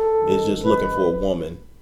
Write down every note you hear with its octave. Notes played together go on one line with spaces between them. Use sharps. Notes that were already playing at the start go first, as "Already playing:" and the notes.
Already playing: A4
F#2 D#3 G#3
B4